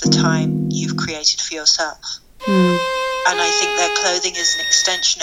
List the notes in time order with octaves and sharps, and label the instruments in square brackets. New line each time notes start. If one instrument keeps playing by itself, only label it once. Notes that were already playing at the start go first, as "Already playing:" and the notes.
[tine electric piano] D#3 G3 B3 C4 F4
[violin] C5
G#4
A#6